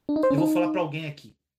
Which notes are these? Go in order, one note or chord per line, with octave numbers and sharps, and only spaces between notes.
D4
D#4
C5
C#4
D#4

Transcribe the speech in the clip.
Eu vou falar para alguém aqui.